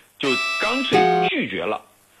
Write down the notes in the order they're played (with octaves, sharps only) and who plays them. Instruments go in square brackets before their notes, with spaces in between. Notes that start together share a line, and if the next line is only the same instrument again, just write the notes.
[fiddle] E5 D6
[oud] F3 G#3 F#4 [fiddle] F#5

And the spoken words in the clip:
就干脆拒绝了